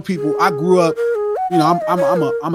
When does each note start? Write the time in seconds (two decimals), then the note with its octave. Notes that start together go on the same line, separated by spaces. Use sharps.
0.15 G#4
0.76 A#4
0.96 A#4
1.15 G#4
1.36 F#5
1.51 F#5
1.66 F5
1.81 D#5
1.96 C#5
2.16 A#4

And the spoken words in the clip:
people I grew up, you know, I'm I'm I'm a I'm